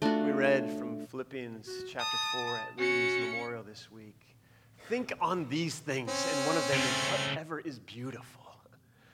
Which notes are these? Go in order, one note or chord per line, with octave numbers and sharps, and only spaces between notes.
A3 D4 F4 F#4
F#4
A5 D#6
C#4 F#4 C#7
C4 C#4 C#5
C#3 A3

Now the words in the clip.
we read from Philippians chapter 4 at Rudy's memorial this week. Think on these things, and one of them is whatever is beautiful.